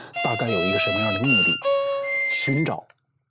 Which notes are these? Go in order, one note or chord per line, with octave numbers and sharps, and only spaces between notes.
F5
E5
F6
C#5
C7